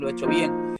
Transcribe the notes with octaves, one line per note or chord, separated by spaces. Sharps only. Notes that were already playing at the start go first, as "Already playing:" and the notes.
Already playing: F3 A#3
F3 A#3 D#4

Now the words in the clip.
lo ha hecho bien.